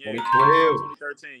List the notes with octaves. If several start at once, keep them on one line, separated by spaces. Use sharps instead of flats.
A#5
C6
G6
C#6